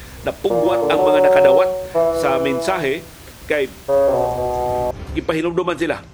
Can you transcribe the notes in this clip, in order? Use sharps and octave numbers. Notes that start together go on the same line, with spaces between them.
A#2
A#2
D3
F#3
E3
C#3
C3
B2
B2